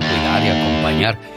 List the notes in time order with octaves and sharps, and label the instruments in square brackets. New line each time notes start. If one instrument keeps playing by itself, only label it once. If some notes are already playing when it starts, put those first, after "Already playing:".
[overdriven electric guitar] D#2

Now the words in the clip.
cuidar y acompañar.